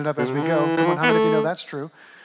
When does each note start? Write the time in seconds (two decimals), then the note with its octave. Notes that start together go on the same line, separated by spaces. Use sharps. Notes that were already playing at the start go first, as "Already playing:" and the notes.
0.18 B2
0.27 C3
0.35 D3
0.43 E3
0.77 E3
0.85 F3
1.03 B3
1.11 A3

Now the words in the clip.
it up as we go. Come on, how many of you know that's true?